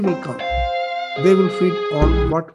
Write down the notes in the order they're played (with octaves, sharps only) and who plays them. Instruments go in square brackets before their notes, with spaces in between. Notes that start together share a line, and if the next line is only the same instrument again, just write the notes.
[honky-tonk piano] C4 C5
[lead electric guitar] F5
G#4
G#4
[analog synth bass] B1 [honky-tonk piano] E3 G3 G#3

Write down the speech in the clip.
will come they will feed on what